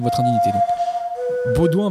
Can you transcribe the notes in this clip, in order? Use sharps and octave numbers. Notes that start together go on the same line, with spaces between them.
F5
B4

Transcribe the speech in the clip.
votre indignité. Donc Baudouin